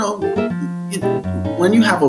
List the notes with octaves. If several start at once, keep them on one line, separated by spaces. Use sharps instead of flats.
G4 A4 F5
A#3 F4 G#4 A#4 E5
F3
B2 G#3 D4 E4 G4
F#2
A2 C#4 D#4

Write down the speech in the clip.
know, when you have a